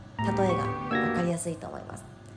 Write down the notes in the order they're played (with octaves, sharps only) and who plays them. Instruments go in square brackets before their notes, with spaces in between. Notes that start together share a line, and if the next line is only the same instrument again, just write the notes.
[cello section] D2 B3 G4 [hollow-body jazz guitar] A2 [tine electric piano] A#5
[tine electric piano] C#6
[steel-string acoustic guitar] A#3 F#4 [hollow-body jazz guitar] D4 [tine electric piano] E6 G#6 A#6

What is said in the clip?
例えが分かりやすいと思います。